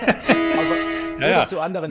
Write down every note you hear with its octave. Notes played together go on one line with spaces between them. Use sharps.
E4 G#4 D#5 F5 F#5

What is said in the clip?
Aber ja, zu anderen.